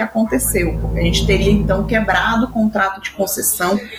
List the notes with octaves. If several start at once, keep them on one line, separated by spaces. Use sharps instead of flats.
A1 D#2